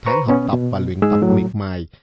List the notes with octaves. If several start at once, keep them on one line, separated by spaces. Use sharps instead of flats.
B4 C5 A#5 C#6
B2 B3 C#4
B2
G#2 G#3 G#4 E6
A2 F#3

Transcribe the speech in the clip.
tháng học tập và luyện tập miệt mài,